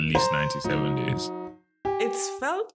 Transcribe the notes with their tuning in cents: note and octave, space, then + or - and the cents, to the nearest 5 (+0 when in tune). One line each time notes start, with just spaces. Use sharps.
C5 +0 A#5 +0
F#3 -30 D#4 +15
G4 -5 G#5 -30